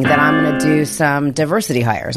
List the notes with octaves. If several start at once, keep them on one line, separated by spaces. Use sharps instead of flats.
G#3 C4 F4 C#5 D5